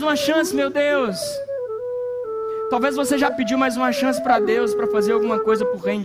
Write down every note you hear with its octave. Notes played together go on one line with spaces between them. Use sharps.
D5
C#5
E4
F#4
G#4
F#4
F#4
A4
E5
D5
C#5
C#5
B4
A4
B4
A4
B4
A4
B4
E5
E5
E5
D5
C#5
D5
E5
F#5
G#4
F#4
G#4
B4
A4
A4
B4
B4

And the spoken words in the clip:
uma chance, meu Deus. Talvez você já pediu mais uma chance para Deus para fazer alguma coisa para o reino